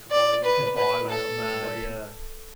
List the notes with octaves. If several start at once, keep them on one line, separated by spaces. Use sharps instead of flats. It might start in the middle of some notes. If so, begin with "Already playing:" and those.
D5
B4
B4
A4